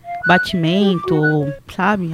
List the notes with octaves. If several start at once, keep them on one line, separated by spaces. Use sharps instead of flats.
F5
F#6
E5
G4
D6
F#4
F#6
C#5